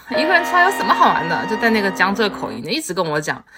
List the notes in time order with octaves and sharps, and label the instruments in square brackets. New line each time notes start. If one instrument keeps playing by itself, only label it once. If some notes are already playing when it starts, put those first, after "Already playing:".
[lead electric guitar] C3 F4 [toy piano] D#5 [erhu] A#5